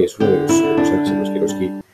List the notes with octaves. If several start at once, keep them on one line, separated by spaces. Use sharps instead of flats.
D3 G4
E4
D3
D4
G3
G3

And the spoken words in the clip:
y es uno de los, de los ejes en los que Eroski